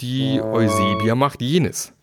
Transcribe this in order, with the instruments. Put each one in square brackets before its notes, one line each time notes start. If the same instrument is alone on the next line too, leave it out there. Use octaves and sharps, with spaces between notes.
[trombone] A2
[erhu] C#6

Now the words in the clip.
die Eusebia macht jenes.